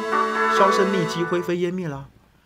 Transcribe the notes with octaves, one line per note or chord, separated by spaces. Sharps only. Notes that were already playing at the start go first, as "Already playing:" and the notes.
Already playing: A3 E4
D4 F#4
E4 A4
F#4 B4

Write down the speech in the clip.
销声匿迹、灰飞烟灭啦。